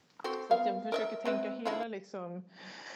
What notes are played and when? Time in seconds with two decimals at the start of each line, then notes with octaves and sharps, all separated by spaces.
0.24 C4 F#4 A4
0.51 B3 A#4 F5
0.92 A#4 D#5 E5
1.25 C4 B4 E5
1.65 D3 E4 F4